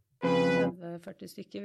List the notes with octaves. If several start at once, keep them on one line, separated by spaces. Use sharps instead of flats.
F2 C#3 B4